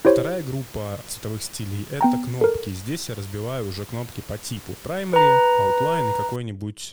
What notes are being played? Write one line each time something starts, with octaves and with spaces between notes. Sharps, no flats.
E4 G4 C5 C#5
B3 G5 A#5
A4 A#4
B4 A#5